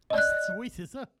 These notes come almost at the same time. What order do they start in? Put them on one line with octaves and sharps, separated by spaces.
D#5 D5 F#6